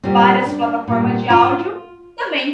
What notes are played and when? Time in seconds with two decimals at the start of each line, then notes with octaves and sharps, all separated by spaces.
0.03 A#2 G3 C4
0.46 D4
0.88 A#2 G3
1.30 F4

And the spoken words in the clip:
várias plataformas de áudio, também